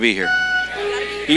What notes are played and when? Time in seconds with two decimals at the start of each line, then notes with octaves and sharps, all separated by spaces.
0.24 F#5
0.76 G#4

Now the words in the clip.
be here. You